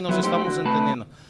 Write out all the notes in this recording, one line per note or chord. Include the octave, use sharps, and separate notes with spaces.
F3 F#3 B3 E4
A3 D#4 G4 C5
D3 F#4
C3 A3 B4 A5 B5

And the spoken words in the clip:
nos estamos entendiendo.